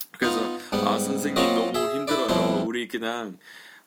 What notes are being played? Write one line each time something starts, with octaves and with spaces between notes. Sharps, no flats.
B3 D#4 F4
G#2 G3 B3
F#3 A#3 C4 F4 F#4 D#5
G#4 E5
E4 B4 D5
F2 B2 G3 C4 E4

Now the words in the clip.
그래서 아 선생님 너무 힘들어요. 우리 그냥 아,